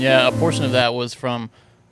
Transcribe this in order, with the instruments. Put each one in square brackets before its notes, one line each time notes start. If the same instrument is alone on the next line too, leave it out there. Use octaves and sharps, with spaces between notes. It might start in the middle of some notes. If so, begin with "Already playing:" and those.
Already playing: [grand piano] B3 E4
D4
[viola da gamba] A2 [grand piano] C4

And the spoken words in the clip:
Yeah, a portion of that was from.